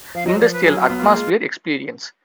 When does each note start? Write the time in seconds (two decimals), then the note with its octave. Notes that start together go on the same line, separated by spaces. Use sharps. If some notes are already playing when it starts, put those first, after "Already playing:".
0.15 F3 F5
0.26 F#3 D#5
0.36 F3 D5
0.53 B4
0.64 F#3 G#4
0.82 F4
0.90 B3
0.98 A#3 F4
1.15 G#3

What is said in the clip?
industrial atmosphere experience